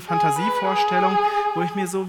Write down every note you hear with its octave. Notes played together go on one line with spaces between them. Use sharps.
G#4
B4
G#4